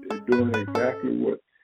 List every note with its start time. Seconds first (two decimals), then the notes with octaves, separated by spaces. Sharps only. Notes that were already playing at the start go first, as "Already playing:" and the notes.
Already playing: C#4
0.10 G#3 A4
0.32 B4
0.39 G#2
0.54 B4
0.68 C#4
0.75 A4